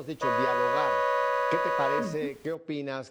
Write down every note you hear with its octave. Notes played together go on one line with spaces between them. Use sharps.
B4 C#5 D#5